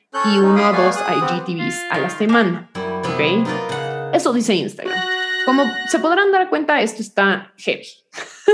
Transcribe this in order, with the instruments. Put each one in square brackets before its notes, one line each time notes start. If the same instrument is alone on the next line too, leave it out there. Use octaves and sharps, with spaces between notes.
[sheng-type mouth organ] C#4 A4 C#5 F#6 G6
C#4 D#4
F5 B5 C6 D6 D#6
A3 B3 C#5 D5 F5 G#5
G#4 D#6 F#6
B3 C4 G4
[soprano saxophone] F4
[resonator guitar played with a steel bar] D#3
G#3 A#3
[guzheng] F#2 G3 E4
C3 F#3 B3 C4
D#4 F4 A#4 B4 D5
C#3 F#5
[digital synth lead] F#4 [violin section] F#6 A#6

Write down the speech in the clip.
y uno a dos IGTVs a la semana. ¿Ok? Eso dice Instagram. Como se podrán dar cuenta, esto está heavy.